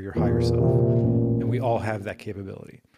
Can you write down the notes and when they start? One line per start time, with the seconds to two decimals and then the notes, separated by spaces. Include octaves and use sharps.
0.16 E2 A#2
0.60 C3 E3 G#3 C4
1.03 A1